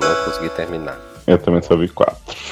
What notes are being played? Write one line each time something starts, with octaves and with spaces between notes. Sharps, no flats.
C#4 E4 B4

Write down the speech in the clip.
Não consegui terminar. Eu também só vi quatro.